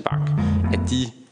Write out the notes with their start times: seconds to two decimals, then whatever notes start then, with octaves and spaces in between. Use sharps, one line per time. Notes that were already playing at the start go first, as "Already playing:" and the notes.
0.12 D3
0.38 F2 G#3 A#3
0.63 F2 A3 B3